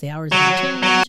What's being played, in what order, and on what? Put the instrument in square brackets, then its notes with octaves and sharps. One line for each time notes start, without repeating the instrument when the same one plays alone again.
[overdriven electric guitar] F#3
F#3